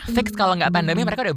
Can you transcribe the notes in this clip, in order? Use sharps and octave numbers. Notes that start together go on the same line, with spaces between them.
A#3
G#3
F3
G3
F3